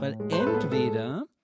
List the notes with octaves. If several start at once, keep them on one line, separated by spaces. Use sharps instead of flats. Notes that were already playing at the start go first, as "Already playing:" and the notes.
Already playing: A2
G#3
C5
B4
A2 A4
B3 B4
G#3 A4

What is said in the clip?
weil entweder,